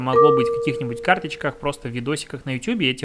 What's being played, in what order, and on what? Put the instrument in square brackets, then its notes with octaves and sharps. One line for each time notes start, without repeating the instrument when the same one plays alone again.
[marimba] A#4 D6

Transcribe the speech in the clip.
могло быть в каких-нибудь карточках, просто в видосиках на YouTube, эти